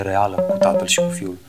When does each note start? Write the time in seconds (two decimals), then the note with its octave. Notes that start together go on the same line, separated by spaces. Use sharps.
0.38 F#3
0.49 G3
0.61 G3
0.74 F#3
0.98 F3